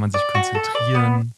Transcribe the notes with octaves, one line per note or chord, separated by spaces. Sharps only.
D5
F#4
A4
D5
B3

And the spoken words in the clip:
man sich konzentrieren.